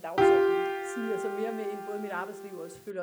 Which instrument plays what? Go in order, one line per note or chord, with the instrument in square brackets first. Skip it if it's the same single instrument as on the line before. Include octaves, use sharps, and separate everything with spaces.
[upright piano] F4 G4